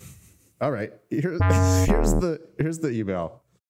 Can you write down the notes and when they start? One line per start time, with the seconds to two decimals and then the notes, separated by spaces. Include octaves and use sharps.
1.40 F#2
1.87 D#1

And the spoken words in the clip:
All right, here, here's the here's the email.